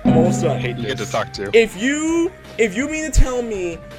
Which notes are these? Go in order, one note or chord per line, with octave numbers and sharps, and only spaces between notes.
C3 G#3 B3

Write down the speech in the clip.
I'm almost done. Hate You get to talk to. If you if you mean to tell me